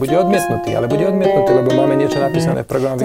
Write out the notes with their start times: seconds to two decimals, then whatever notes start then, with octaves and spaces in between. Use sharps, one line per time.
0.08 F4
0.33 G#5
0.67 D5
0.90 G#3
1.24 G3
1.47 F#4
1.70 D#4
2.12 A#5
2.34 E3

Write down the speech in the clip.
bude odmietnutý. Ale bude odmietnutý, lebo máme niečo mhm. napísané v programe.